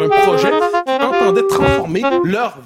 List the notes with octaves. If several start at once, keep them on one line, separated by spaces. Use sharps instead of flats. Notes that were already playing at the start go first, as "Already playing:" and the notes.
Already playing: G#4
G4
C4
C#4
D#4
F4
F4
C4
C#4
F4 G4
C#4
C#4
C4 F4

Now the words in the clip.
un projet qui entendait transformer euh, leur